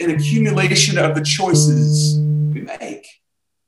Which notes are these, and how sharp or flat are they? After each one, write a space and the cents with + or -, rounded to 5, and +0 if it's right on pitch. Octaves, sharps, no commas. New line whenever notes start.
D3 +0
D3 +35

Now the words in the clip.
an accumulation of the choices we make.